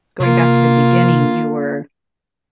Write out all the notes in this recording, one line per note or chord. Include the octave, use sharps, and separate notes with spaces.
C3 A#3 F4